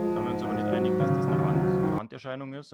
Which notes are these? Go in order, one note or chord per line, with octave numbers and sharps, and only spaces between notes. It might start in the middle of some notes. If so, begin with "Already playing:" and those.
Already playing: F3 G#3
G#2
G#2
F#3
C#3
D#2
F#3
D#3